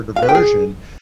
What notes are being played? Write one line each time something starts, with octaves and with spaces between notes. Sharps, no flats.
F5
B4
G5
G#4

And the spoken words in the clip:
a diversion?